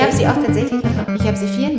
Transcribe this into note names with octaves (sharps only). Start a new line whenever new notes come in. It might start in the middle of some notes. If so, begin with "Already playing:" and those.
G2 D3 C#4
D4
D4
G2 D3 D4
C#4
B3
F2 C3 A#3
G#3
G3
F2 C3 G3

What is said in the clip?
habe sie auch tatsächlich, Aha. ich habe sie vielen